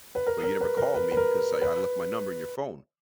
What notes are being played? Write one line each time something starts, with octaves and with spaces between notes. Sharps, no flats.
B4
A#4
A#4
B4
A#4
B4
B4
A#4
B4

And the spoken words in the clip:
But you never called me because I, I left my number in your phone.